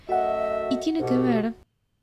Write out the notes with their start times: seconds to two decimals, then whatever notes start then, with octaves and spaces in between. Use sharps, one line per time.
0.09 F#2 A3 F#4 D#5 E5 F#5
0.99 C2 G#2 B2 G4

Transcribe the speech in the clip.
y tiene que ver